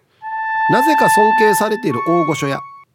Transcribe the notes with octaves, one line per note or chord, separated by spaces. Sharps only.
A5
C#6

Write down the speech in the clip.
なぜか尊敬されている大御所や